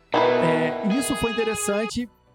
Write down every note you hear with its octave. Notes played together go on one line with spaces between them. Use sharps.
B2 D#3 E4 B4
G#4